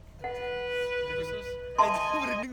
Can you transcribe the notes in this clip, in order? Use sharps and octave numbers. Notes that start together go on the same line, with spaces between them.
B4 F#5
D#5 E5 G#5 A5 C6